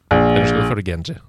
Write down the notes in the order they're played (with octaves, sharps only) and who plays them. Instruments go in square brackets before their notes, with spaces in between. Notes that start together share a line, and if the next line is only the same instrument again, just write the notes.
[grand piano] A#1